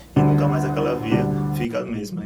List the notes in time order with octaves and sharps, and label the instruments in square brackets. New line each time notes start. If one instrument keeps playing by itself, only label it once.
[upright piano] D2 D3 G3 D4
D2 D3 G3 D4